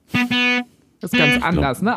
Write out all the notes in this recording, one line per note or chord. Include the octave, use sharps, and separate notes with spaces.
B3
B3
B3